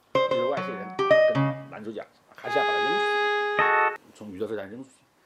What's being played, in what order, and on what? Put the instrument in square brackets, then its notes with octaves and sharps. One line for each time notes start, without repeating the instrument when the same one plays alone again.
[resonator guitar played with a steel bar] C5
C5
F#3
G4
D#5
C#3
[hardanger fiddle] G#4
[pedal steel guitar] F#4 A4 D#5